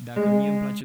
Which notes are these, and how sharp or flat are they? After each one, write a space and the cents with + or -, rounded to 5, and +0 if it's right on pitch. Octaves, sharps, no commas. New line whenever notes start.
G#3 -25